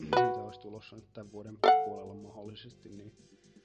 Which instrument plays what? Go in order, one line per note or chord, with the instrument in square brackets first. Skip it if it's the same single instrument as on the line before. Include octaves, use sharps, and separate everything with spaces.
[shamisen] F#4 B4
A4 F5 F#5